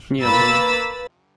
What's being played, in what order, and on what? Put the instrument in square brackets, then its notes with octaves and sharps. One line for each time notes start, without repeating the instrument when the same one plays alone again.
[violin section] A#3 B4 B5 E6 A6